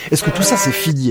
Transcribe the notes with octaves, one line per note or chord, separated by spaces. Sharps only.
G#3
A#2
F3
D3
G3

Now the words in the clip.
Est-ce que tout ça c'est fini?